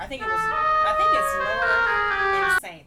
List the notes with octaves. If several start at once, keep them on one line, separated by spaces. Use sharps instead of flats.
A4
D#5
D#5
C#5
C5
A#4
G#4
G4
F#4